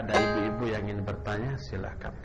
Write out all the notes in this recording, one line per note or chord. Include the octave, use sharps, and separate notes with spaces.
G#3 G#4 C5 G5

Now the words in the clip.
ada ibu-ibu yang ingin bertanya, silakan.